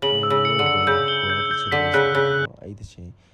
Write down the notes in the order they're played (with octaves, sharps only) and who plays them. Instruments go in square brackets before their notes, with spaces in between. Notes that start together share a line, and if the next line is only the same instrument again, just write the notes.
[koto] C#3 [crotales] F#7
[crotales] E6
[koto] C#3
[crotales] C#7
[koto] D3
[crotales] C#7
[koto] C#3 [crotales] G6
[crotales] G7
G6
G6
[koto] D3 [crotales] B6
[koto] C#3 [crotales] F#6
[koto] C#3 [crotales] F#6